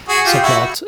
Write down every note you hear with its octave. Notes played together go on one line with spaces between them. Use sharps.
F#4 G#4
F4 G4
E4 F#4